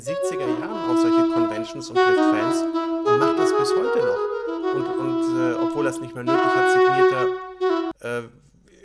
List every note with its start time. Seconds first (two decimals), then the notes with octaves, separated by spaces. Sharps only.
0.06 C#5
0.22 F#4
0.38 F#4
0.46 D#4
0.54 E4
0.69 E4
1.95 F#4
2.16 D#4
2.37 E4
2.73 E4
3.05 G#4
3.20 E4
3.36 F#4
3.52 G#4
3.68 F#4
3.83 A#4
3.99 B4
4.15 G#4
4.31 A#4
4.46 E4
4.62 F#4
4.78 E4
4.86 F#4
4.93 E4
6.26 E4
6.34 F#4
7.60 F#4
7.70 E4